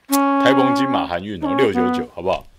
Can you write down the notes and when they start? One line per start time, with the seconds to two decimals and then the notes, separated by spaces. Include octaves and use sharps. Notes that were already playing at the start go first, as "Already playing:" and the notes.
0.09 C#4
1.41 D#4
1.45 C#4
1.73 B3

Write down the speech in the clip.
台澎金马韩运哦，六九九好不好？